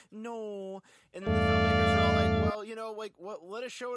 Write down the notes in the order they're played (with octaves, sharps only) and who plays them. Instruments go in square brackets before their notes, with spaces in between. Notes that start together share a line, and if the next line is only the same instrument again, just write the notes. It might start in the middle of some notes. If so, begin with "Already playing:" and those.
[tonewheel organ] E2 G2 A3 [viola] D5 F5